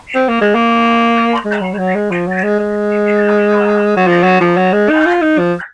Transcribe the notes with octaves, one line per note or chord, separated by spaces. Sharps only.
C4
A#3
G#3
A#3
G#3
F#3
G#3
F#3
G#3
F3
F#3
G#3
G#3
F#3
F3
F#3
F3
F#3
G#3
D#4
F4
D#4
F3